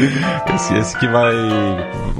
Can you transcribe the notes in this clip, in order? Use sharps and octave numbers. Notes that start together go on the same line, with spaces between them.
C4 D4 A4 E5
F3 E4 G4 A#4 B4 D5
B3 F5 F#6
D5 F#5 D#6
B3 F4 C#5 F#7
F#3 A#4 D5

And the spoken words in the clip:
esse. Esse que vai,